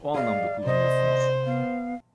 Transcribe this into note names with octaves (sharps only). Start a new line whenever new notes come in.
G#4 D5 D#5 F5
C3 C5 D#5
B3 F5